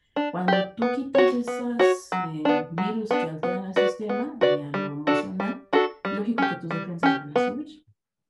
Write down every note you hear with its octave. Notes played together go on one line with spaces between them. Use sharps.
D4
G4 D5
B3
F#4 C#5
B3
F#4 C#5
F#3
B3 D4
F#3
B3 D4
B3
F#4 B4 D5
B3
F#4 B4 D5
G3
D4 F#4 A4
G3
D4 F#4 A4
G3
C#4 G4
G3
C#4 G4
B3